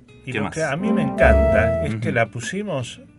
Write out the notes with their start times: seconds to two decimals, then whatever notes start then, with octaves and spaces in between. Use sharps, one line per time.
0.80 G3 A3 C4
1.18 C#2 A3 A#3 E5
1.51 E2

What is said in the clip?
y ¿qué lo más? que a mí me encanta es que la pusimos